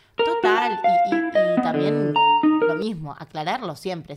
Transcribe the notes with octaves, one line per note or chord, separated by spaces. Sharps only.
A#4
F#4
A5
F5
E4
D#5
B3
D3
A#5
D#4
A#4